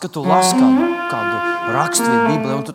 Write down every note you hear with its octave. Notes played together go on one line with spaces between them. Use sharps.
F#3
C4
F4
A#3
A3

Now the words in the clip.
ka tu lasi kādu, kādu raksturvietu Bībelē, un tu